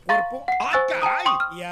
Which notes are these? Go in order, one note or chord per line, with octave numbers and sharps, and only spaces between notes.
F5 A#5 C6 C#6 A6
F#5 C7
C5 G#5 C#6 E6 F#6 A6
G5 A5 A#5 D#6
G5 C6 C#6 D#6
F6